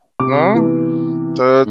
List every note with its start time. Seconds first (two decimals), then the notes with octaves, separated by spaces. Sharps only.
0.20 C3 D6
0.54 E3 B3